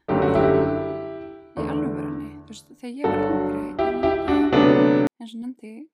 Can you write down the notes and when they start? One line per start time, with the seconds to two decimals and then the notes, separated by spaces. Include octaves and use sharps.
0.08 G1 F#2 D3 F#3 A3 G4
0.22 F#4
0.35 E4 G4
1.57 E2 D3 A3
3.04 G1 G2 F#3 F#4 A4
3.79 E4 G4
4.03 E4 G4
4.28 D4 F#4
4.52 D2 C3 F#3 A3 B3 D4